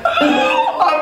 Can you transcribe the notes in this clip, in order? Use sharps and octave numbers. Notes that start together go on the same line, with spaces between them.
D4
B3
C5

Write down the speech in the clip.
oh,